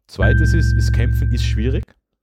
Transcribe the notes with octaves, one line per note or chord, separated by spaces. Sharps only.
C2 A2 G6